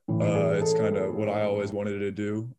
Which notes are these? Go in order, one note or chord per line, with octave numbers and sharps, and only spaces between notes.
A2 E3
G#4
A4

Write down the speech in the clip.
Uh, it's kind of what I always wanted to do.